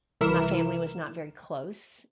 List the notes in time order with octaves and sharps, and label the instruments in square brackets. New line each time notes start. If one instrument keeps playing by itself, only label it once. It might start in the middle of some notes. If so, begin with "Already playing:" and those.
[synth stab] C2 E3 E4 A#4 E7